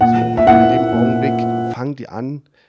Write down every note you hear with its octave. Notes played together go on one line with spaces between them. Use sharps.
A#2 F#5
E5
A#3 E4 F#5
A#2